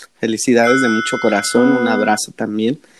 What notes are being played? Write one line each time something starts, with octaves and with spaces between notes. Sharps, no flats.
E6 F#6 C7
B3